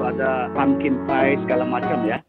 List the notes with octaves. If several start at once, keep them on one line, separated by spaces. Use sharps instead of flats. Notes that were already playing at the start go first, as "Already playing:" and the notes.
Already playing: F#2 E3 A3
F#2 E3 C#4
E4
A2 F#3 D#4
D#4
A2 F#3 F#4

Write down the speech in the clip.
ada pumpkin pie segala macam ya